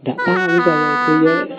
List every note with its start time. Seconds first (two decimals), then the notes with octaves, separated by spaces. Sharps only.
0.18 B4
0.25 A#4
0.36 F#4
0.47 F#4
0.59 B3
1.25 D4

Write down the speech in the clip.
Tidak tahu saya itu ya.